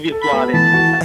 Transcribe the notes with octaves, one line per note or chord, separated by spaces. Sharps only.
A4
B5
B3
E3 A5
F#4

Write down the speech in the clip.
virtuale.